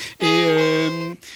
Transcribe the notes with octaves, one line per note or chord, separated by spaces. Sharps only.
G#4
C5